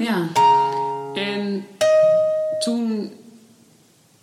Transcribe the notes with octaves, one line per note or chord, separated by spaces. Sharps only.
C#3 A#5
D#5